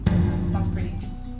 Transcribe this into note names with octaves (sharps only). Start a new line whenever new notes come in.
E2 G2 F3